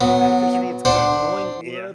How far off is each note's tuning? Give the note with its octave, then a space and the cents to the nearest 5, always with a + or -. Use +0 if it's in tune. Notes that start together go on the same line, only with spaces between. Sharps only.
F#3 -20 B3 +0
D4 +10 C5 +0 F#5 +0